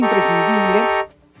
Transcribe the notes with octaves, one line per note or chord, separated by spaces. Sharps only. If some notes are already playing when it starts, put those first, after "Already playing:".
G4 A4 D#5 A#5 C#6